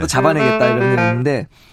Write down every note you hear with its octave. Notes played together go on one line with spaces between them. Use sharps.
G3
A3
A3
G3
F3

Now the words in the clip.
너 잡아내겠다 이러는 있는데